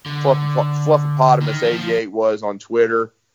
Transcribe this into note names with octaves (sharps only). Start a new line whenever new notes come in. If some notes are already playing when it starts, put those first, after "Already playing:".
D3
D#3
F3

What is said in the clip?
Fluffopotamus 88 was on Twitter.